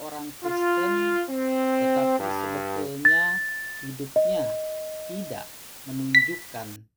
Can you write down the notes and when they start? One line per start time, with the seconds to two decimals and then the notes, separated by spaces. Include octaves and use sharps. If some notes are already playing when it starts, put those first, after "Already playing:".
0.44 F4
1.29 C4
2.19 G2
3.05 A6
4.16 D#5
6.15 B6